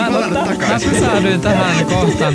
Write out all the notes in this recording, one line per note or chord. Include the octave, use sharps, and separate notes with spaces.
F#3
A3 D#4
F#3
A3 D#4
A#2
F#3 A3 D#4
A#2
F#3 A3 D#4
C3
D#3 A3 D4
C3
D#3 A3 D4
D3
F#3 A3 D#4